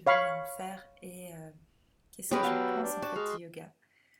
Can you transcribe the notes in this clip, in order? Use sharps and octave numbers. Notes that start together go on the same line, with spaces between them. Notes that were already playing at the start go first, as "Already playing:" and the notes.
C#5 F5 B5 C#6
F#3 G#3 B3 C#4 G4 A#4 B4
F#4 F5 G5 A5 E6
D4
F#4 A5
G#3 F5